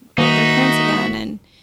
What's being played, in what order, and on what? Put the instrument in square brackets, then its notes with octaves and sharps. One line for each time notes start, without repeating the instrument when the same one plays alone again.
[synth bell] D#3 [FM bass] A#3 [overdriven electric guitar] D#4 [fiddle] F#4 E5